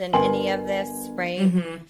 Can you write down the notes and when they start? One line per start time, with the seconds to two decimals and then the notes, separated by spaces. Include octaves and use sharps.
0.13 G1 A#4 B4 G#5 C6 F#7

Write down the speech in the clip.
in any of this, right? Mm-hmm.